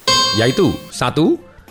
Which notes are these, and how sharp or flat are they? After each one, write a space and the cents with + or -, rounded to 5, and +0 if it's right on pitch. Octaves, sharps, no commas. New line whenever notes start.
C5 +0 C#6 +0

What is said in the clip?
yaitu satu,